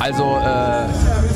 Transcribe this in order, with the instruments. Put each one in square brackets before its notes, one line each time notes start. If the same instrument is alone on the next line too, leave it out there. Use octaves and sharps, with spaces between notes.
[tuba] A#1 [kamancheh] G#5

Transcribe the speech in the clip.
Also, äh,